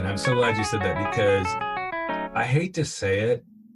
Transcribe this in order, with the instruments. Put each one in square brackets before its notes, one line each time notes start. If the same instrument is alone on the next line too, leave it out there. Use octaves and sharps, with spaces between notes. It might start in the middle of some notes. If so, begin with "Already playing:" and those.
Already playing: [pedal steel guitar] E3 G#3 C#4
C#5
B4
B4
A4
F#4
G#4
F#3 C#4 F#4
E4
G#4
F#4
G#4
A4
G#4
F#4
E4
F#3 A3 C#4 D#4